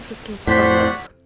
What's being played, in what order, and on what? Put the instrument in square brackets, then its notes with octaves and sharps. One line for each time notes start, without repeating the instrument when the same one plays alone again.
[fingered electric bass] F2 A2 [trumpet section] F#4 D5 F#5 [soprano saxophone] C5 [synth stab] B6